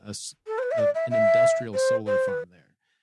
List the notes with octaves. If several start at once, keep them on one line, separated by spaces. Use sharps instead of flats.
A4
C5
B4
E5
D5
E5
E5
C5
C5
B4